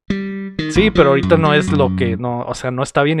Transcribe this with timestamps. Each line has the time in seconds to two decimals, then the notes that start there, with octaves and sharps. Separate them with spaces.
0.10 G3
0.59 D#3
0.75 A1
0.95 F3
1.23 F#2
1.45 F#3
1.67 F#2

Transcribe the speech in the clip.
Sí, pero ahorita no es lo que, no, o sea, no está bien.